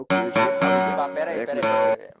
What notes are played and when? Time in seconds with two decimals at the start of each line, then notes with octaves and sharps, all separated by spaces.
0.10 F#2
0.36 A2
0.62 F#2
1.63 A2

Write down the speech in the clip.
o Cães de Aluguel. Tá, peraí, Aí peraí, peraí.